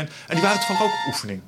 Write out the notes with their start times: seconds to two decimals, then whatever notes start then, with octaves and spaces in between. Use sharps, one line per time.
0.32 F5 A#5
0.75 A5